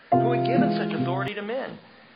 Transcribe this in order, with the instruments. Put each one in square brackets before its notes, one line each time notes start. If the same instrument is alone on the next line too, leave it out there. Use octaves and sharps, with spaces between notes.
[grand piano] C3 [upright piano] F4 F5
[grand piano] E3 G#3
C3